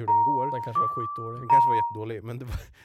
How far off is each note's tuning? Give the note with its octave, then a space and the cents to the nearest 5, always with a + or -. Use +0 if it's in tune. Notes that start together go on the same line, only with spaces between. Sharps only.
A#5 +5
D6 -15
A#5 +15